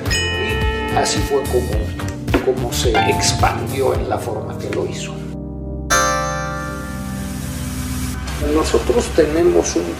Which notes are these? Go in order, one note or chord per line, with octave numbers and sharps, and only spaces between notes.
A4 A#6 D#7 F#7
F#2 A2 F5 G5 A5
G4 A4 C5 D5 F5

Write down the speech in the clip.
Y así fue como, como se expandió en la forma que lo hizo. Nosotros tenemos un